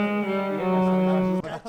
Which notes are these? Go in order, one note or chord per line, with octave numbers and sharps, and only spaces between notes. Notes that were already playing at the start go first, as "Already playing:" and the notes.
Already playing: G#3
G3
F#3